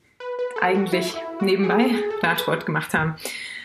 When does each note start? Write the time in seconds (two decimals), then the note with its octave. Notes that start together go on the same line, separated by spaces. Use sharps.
0.20 B4
0.39 B4
0.56 A4
0.74 F#4
0.92 E4
1.16 E4
1.40 F#4
1.64 G#4
1.82 A4
1.87 G#4
2.10 A4
2.35 B4